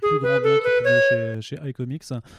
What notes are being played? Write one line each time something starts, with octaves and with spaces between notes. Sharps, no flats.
G#4
B4
A4
B4
C#5